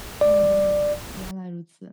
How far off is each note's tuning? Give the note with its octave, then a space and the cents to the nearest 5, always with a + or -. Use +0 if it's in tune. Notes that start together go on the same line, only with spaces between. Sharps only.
D5 +10